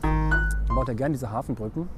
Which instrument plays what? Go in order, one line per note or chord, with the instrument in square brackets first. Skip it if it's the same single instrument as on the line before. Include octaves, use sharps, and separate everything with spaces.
[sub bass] G#1 [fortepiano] D#3
[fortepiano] F#6
C6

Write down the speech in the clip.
Man baut ja gerne diese Hafenbrücken.